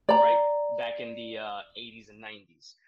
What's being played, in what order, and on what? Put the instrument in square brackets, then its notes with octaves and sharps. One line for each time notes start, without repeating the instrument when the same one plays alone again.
[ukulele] D5 A#5